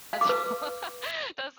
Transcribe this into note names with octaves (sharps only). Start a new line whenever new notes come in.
F5
D6
B4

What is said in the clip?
Also das